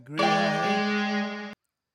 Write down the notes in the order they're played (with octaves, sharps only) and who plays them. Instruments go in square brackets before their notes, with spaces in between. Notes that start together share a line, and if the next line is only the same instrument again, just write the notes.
[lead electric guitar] G#3 [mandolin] D5 G5
[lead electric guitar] G#3